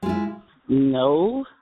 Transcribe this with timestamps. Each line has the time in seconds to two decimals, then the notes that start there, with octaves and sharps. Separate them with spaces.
0.02 G#3
0.06 F4
0.09 E4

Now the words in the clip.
No.